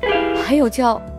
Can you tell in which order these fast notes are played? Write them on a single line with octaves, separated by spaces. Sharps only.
B4 G#4 G4 F5 E4